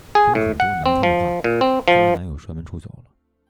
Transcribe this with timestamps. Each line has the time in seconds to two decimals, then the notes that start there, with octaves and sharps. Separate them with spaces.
0.15 G#4
0.35 A2
0.60 F#5
0.86 C4
1.03 F3
1.44 A#2
1.61 C4
1.88 F3